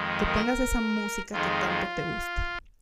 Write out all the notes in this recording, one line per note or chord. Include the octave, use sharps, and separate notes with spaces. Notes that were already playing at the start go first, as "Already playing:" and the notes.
Already playing: F2 D#3 G#3
A#4
F2 D#3 G#3 F4
F4